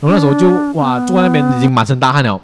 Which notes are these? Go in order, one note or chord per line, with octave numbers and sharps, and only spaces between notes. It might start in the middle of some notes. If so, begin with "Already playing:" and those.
D4
D4
B3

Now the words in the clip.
然后那时候就哇坐在那边已经满身大汗了。